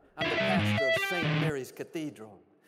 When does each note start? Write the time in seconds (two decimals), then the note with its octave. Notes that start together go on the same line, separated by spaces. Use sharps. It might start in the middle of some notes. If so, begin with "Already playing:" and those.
0.21 F4 E5
0.37 G3 E5
0.58 G#2
0.77 E5
0.97 G4
1.23 D#3 D4